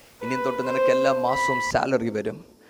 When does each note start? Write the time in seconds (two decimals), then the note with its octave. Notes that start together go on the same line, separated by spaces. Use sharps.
0.20 B4
0.63 C5
1.30 B5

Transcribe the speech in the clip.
ഇനിയും തൊട്ട് നിനക്ക് എല്ലാ മാസവും സാലറി വരും.